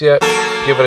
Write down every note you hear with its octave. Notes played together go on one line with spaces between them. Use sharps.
F#3 A#3 A4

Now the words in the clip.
yet, give it